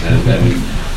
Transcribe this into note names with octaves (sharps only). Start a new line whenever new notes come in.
B2
B2
A#2